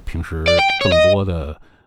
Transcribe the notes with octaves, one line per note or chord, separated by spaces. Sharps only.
D5
G5
G5
C#5
D#5